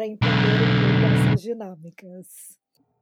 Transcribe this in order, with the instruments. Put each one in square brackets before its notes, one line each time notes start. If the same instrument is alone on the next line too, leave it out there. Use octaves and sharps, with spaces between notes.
[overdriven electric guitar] B1 D3